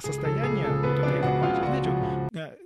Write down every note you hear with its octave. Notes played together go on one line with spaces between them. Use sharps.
C#2 G#4
G#4
C#3 F3 A4
C#2 G#4
C#3 F3 A4
C#2 B3 B4
C#3 F3 D4 D5
C#2 F#4 F#5
C#3 F3 F4 F5
C#2 F#4 F#5
C#3 F3
C#2